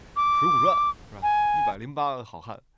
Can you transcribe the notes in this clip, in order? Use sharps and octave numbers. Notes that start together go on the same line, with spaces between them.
D6
G#5